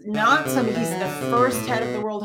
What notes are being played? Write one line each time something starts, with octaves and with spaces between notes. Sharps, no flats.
D3
D3
C3
B2
E3
F#3
D3
C3
B2
A2
B2
B2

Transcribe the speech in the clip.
not some, he's the first head of the World